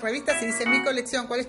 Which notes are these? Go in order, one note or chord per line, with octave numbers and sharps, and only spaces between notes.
A#3 C#4
B2 E4 E5
A#3 C#4
C#3 F#4 F#5